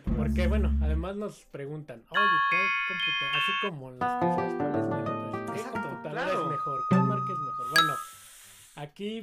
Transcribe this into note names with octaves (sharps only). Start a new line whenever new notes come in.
C#2 A3
C#6 F6 G#6 A6 F#7
C#6 C7 C#7 D#7
D#7 G7
C#6 G6 A6 E7 F7 G7
B3
F3
G4
D3
A2
D4
D#5
G4
A#3
A#4
D#6
C3 F#3 A5
E6 G#6